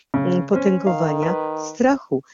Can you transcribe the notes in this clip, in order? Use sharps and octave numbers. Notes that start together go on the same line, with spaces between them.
C#3
C#4 C5
D#3 F5
B4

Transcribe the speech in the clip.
mm, potęgowania strachu.